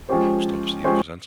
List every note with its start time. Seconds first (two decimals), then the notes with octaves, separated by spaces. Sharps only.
0.09 F3 G#3 C#4 G4 C5
0.84 F3 G#3 C#4 G4 C5